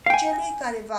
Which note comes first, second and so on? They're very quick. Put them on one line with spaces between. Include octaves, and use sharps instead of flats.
F5 G5 G#5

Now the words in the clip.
celui care va